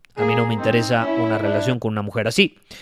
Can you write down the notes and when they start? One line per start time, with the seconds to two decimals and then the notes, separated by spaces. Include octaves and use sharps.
0.18 A#3 G#4
0.59 C4 D#4
1.01 C#4 E4
1.43 D4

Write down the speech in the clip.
A mí no me interesa una relación con una mujer así.